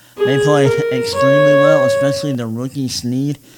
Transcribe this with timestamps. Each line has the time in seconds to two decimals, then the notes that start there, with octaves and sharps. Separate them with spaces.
0.17 G#4
0.66 A#4
1.14 C#5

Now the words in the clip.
They played extremely well, especially the rookie Sneed.